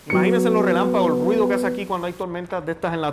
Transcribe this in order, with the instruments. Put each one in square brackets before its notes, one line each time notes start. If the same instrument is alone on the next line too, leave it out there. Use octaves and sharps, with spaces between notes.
[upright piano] F#3 C#7 [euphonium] B3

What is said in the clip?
Imagínense los relámpagos, el ruido que hace aquí cuando hay tormentas de estas en la